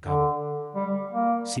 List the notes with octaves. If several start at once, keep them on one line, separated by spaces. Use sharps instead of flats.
D3
G3
A#3